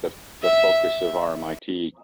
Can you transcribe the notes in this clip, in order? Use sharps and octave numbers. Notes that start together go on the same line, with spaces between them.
E5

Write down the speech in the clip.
the the focus of RMIT